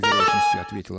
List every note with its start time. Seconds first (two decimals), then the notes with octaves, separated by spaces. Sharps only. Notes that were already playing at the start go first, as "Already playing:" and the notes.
0.04 A#4
0.12 D5
0.20 A4
0.28 G#5